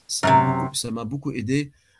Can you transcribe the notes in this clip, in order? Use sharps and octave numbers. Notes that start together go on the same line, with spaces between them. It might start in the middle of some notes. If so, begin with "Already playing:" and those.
F#2 A2 C3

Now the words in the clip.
a beaucoup, ça m'a beaucoup aidé